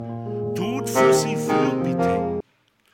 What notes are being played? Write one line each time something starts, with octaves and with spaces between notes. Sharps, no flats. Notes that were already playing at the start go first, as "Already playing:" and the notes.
Already playing: A#2
F4
G#3
A#2
F4
A#3
C3 D#3
D#4
A#3
C3 D#3 G#3
C4
F3
F2 F3 A#3
G#3